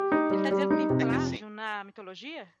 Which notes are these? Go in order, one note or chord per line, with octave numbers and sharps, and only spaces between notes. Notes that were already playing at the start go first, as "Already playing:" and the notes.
Already playing: G4
D#4
G3
G3
D#4
C3
F2